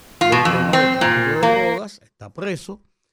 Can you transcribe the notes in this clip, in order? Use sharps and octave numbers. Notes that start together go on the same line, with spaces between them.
F4
B2
F2
C4
A#2
A#3